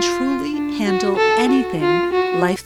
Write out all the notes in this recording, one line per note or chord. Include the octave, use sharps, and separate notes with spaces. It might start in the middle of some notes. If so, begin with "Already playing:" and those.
Already playing: F4
D4
F#4
A4
F#4
F4
F#4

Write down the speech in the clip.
truly handle anything life